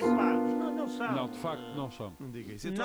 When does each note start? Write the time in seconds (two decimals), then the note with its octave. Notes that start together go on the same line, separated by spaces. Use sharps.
0.01 B3 D4 F4 A#4